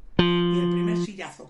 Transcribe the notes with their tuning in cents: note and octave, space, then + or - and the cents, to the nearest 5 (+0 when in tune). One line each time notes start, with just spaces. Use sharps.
F3 -5